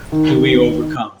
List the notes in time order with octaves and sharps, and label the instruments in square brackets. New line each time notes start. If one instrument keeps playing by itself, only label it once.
[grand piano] D#3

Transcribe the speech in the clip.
do we overcome?